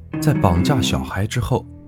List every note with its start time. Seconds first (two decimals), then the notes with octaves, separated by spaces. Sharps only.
0.14 D#3
0.35 C2 F#3
0.56 C3 E3
0.77 C2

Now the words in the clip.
在绑架小孩之后，